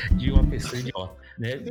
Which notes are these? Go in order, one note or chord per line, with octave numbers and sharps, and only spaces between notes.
F#3
F#3
D#3
D3